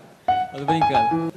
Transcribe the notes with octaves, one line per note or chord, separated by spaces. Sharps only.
F#5
G#5
G#5
G#5
E3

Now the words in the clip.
Tô brincando.